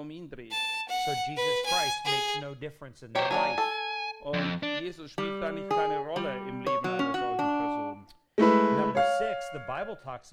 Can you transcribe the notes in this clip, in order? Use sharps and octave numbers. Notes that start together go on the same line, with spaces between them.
A5
F#5
B4
G#5
G#4
F#3 G4 C5 C#5
F#3 A#3 D4 G#5
A4
F2
D4
G3
G#4
G3
C#5
F#3
C#4
F#4
D4
G#3 A3 E4 B4
C#5 F5